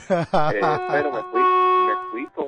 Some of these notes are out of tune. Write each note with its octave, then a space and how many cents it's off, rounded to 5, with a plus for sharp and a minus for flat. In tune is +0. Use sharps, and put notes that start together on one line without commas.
F#4 -20
F#4 -10